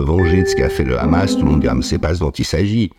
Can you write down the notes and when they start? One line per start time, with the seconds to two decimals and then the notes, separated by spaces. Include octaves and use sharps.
0.19 D#2 G4 A6
1.02 G#3 B3 C4